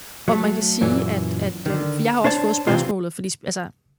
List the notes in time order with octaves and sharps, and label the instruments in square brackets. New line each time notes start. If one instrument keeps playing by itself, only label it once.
[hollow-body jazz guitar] F#3 A3
F#2 A#2 E3 F#3
D3 D#3
D4 C5 C#5 A5
C3 E3 F3 A#3 C4 F4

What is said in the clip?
Og man kan sige, at, at øh, for jeg har også fået spørgsmålet, fordi altså,